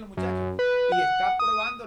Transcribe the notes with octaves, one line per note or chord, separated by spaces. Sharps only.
F#2
B4
F#5
D#6